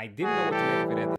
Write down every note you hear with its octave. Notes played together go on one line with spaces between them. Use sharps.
A2 E3 G3 F#4 G#4
G4 A4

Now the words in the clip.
I didn't know what to make of it at the